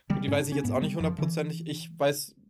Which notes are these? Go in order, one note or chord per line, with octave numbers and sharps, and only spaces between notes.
D3 G3
G#2 C#4
D4
C#4
G#2 B3
G3
F#2 F3
D3 E3